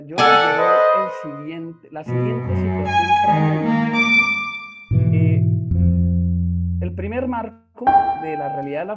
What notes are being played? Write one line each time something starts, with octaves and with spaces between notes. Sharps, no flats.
G4 A4 D5 F#5 G#5
B4 C5 D#5
B2
F#2
G#5
D#3
A#3
D6
G#2 B2 E3
F2 F3
G5